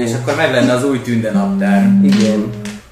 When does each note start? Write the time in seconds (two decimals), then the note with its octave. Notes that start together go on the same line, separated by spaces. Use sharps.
1.34 G3
2.14 G#3